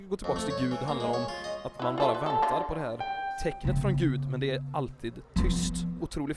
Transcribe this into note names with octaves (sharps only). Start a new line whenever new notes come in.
F2
A3
C#5
E3
A#3
G#3
C#5
F4
D#5
E4 B4
F4 A4 E5
B4
A4 A5
D3 D4 F4
G5
C#3 B3
F3 B3